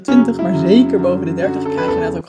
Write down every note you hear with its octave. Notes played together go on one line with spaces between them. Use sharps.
F#2 C#3 F#3 C#4
E4
F#2 C#3 F#3
F#2 D3 F#3
F#2 D3 F#3 F#4
A4
B4
E2 C#3 E3 A4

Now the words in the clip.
twintig, maar zeker boven de dertig, krijgen inderdaad ook